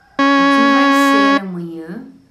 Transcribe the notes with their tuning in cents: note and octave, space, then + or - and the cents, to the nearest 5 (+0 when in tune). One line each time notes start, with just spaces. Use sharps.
C#4 +0